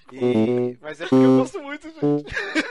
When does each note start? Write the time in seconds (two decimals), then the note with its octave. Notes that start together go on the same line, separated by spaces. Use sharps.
0.21 B2
0.34 A2
0.47 B2
1.11 C3
2.02 D3